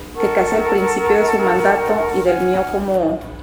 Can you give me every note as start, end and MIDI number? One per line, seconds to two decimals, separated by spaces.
0.14 2.23 69
0.14 2.23 70
0.14 2.23 78
0.14 2.23 85
2.25 2.76 78
2.25 2.76 80
2.25 2.76 89